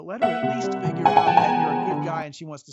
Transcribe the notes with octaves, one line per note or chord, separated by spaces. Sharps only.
A#3 E5 F#5
C3
G3
E3
G#3 F#5 G#5
F#5 G#5
F3 G5 A5
G#5 A#5
B3
B3
D3